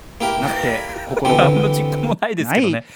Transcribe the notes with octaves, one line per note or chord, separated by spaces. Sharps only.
A#3 E4 G4 A#4
D3 E3 C4 G4